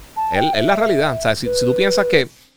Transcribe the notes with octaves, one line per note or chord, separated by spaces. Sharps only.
A5
G5
E5
B4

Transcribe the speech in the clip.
Es, la realidad. O sea, si, tú piensas que,